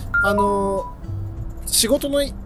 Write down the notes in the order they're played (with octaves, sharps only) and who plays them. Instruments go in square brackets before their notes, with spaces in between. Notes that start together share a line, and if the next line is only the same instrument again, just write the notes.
[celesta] F6
D#5
B5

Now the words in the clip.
あのー仕事の